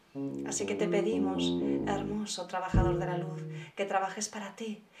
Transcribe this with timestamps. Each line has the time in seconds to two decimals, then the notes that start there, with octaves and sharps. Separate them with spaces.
0.15 C#3
0.29 C#2
0.59 G2
0.80 F3
1.12 F#2
1.34 F2
1.61 C#2
1.78 G#1
2.74 D#3 F4